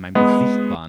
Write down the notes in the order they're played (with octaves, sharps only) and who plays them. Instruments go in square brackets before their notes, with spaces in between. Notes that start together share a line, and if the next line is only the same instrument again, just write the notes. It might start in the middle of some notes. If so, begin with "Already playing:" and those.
[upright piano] G#3 B3